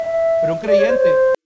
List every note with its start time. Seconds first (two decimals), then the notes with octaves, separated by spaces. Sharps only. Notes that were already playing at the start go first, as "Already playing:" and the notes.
Already playing: E5
0.67 D5
0.78 C#5
0.88 C5
0.98 C5